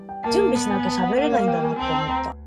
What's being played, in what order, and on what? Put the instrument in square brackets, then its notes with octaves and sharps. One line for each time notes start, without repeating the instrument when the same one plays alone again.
[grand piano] G5
[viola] A#3 [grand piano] A5
[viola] B3 [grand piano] A5
[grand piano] G#5
A5
F#5
[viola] A#3 [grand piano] F#5
[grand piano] F5
G5
G#5
[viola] C4 [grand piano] A5
[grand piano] A#5
A5
A#5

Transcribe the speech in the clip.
準備しなきゃ喋れないんだなって思った。